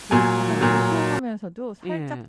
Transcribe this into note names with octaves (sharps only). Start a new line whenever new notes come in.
A#2 F#3 G#5
A#2 F#3